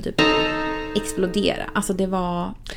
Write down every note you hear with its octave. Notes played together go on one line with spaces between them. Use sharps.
D#4 A4 C5 A#5